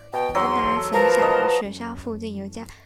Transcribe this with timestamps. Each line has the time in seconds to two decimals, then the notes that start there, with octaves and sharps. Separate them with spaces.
0.13 B2 G5
0.35 G#2 F#3 C6
0.76 A4
0.93 F3 A#4 B4 A5
1.22 D#5